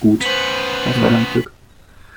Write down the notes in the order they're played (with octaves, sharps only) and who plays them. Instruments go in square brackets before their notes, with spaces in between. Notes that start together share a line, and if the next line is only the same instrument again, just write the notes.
[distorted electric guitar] B3 C#4 [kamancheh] B4 C5 [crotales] B6 F#7